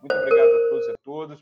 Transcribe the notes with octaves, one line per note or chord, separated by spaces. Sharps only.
C5
A#4